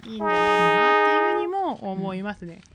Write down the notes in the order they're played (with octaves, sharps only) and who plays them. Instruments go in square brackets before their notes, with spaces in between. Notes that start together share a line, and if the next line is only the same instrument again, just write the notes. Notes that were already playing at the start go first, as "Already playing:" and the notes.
[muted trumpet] D#4 [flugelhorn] G#4